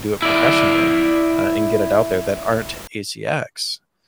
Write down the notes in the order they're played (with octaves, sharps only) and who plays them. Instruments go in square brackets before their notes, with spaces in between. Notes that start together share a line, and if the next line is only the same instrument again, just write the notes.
[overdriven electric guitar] E4 D5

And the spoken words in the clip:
do it professionally uh, and get it out there that aren't ACX